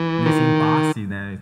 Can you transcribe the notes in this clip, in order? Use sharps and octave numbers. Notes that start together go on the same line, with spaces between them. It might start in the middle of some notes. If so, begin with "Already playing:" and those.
Already playing: E3
D#3